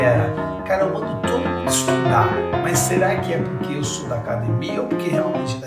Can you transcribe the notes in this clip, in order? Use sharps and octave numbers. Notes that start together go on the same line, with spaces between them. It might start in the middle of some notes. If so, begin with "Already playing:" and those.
Already playing: F#2
D#3
F#2
F#2
D#3
F#2
F2
F2
C3
C3 F#4
F2 F4
F#4
F2
G#4
C2 F4
C2
F#3
C2
F#3
F#3
D#2
D#2
G#3
F3
G#3
F3
F#3 D#4
C3 C4